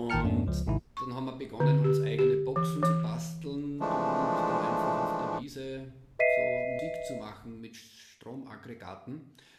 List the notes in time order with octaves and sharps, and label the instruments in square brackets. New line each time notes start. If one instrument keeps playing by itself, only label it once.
[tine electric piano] A1 D#3 G5 A5 F6 C#7
F2 G#2 A3 C#4 D4
C#2 F3
G#1 G#2 C3 D#3 E4
[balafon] C#6
D3
G4
G4
E3
E3
[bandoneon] E3 F3 G#3 A3 D4
[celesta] B4 D#5 E5 B6 C7 D#7